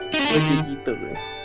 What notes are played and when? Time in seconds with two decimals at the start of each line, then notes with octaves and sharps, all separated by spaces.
0.14 D#4
0.19 C#4
0.25 D4
0.30 A3
0.35 D#3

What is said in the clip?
Buen Dieguito, güey.